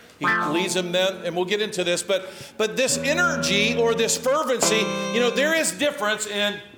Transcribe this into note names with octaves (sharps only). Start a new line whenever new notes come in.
F3 A3
E2 C#5
E3 G3 C5